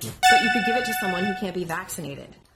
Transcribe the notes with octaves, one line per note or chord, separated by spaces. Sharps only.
F#5 A6 E7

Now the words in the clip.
But you could give it to someone who can't be vaccinated.